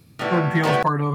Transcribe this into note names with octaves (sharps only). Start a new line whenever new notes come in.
A2 E3 G3 B3 E4
A2 E3 G3 B3 E4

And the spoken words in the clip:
Jordan Peele is part of.